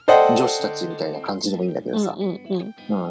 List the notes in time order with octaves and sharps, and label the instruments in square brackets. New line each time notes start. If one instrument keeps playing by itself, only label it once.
[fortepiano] A4 C5 D5 D#5 F#5 G5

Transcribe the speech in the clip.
女子たちみたいな感じでもいいんだけどさ、うんうんうん。